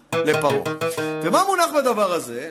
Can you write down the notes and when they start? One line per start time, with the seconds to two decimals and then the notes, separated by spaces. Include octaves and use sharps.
0.12 E3
0.34 D#3
0.50 C#3
0.66 D#3
0.81 E3
0.97 D#3